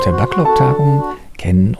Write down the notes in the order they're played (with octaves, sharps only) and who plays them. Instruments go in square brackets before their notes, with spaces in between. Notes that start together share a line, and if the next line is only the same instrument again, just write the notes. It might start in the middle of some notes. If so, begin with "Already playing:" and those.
Already playing: [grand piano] C5 C6
[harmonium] F#4
F#4
[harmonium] F#4 [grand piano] A4 A5
[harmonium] D4
D4
F#4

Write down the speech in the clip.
der Backlog-Tagung kennen